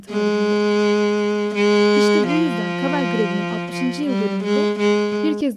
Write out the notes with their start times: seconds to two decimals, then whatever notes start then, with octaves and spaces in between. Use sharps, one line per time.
0.11 G#3
1.55 G#3
2.27 F3
3.72 F3
4.07 G3
4.44 G#3
4.79 G#3